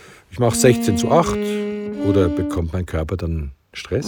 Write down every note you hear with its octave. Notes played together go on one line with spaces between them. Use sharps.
A#3
G#3
D4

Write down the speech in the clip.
ich mache 16 zu 8 oder bekommt mein Körper dann Stress?